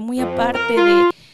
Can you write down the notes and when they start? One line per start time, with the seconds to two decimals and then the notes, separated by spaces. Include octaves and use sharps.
0.18 F2
0.54 A#4
0.77 F4